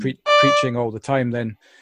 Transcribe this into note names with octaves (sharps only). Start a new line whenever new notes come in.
D5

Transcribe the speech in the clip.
pre- preaching all the time, then